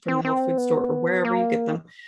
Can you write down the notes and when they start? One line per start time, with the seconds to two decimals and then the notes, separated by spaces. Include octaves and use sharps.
0.08 C4
0.25 C4
0.58 B3
1.25 A#3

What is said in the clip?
from the health food store or wherever you get them.